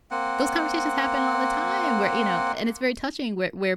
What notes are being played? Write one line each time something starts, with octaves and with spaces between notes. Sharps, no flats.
A#3 C4 F#5